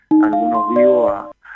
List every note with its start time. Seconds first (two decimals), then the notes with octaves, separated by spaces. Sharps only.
0.11 D#4
0.33 F5
0.55 C6
0.76 D5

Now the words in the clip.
algunos vivos a,